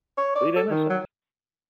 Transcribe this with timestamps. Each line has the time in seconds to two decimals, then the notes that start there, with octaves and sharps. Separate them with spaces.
0.18 C#5
0.36 D5
0.56 A4
0.70 D#3
0.90 F#3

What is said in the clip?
plead innocent.